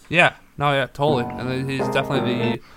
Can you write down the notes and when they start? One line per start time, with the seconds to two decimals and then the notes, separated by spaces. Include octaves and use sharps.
1.08 F#1 F#5
1.79 C3 G#3 A#4 C5 D#5 A5
2.14 G#1 A#2
2.39 E1 A#2 A3 A#3 E7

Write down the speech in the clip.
Yeah, no, yeah, totally. And he's definitely the